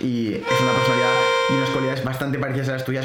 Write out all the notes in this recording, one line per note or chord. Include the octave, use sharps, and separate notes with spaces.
A#4 C5